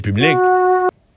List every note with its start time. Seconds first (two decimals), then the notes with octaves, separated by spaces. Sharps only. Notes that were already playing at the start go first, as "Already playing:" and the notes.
0.18 F#4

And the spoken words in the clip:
publique.